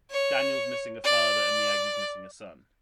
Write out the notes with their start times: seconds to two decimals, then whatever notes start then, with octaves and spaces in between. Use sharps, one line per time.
0.11 C#5
1.04 D5